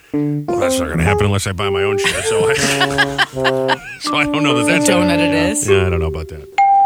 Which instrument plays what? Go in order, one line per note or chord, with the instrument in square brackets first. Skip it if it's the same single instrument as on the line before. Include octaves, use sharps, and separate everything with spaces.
[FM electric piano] D3
F4
C4
E2
G#4
[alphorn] G4
A4
C#3
C3
[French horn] D4 [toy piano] D6
[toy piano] A4
C5
F#4 G4